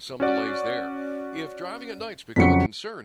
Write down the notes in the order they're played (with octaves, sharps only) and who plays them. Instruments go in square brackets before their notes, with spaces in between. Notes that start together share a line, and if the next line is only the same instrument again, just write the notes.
[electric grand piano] C#4 F#4 D5
[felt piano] F2 C#3 F#3 [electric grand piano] B6 C#7